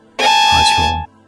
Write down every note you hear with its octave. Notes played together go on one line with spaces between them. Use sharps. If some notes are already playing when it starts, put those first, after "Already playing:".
G#5 A5